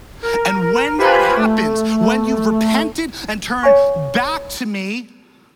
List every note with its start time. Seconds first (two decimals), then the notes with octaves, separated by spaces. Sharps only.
0.22 A#4
0.98 F4 G4 B4 C5 G#5 B5
1.36 A3
3.63 C#5 F5 G#5 C#6